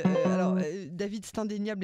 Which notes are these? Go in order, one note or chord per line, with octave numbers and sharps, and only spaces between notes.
F#3
C5
F#3